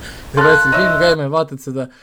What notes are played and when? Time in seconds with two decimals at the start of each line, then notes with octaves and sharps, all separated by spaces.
0.37 A#3 A4 F5 C6 F#6
0.72 D#4 C#5 E5